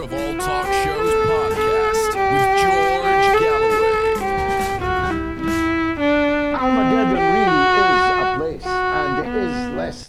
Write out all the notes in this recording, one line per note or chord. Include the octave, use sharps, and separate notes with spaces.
E4
F#4
G4
A4
A4
G4
G4
A4
G4
F#4
E4
E4
D4
C4
G4
F#4
F#4
B3